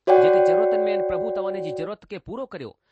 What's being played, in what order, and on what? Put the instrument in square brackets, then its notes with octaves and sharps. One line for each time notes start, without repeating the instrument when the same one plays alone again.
[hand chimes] F#4 C#5 D5 F#5 G5